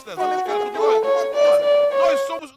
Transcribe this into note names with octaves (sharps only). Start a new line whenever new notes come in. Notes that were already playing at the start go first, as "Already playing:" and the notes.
F#4
G#4
A4
C#5
D5
D5
C#5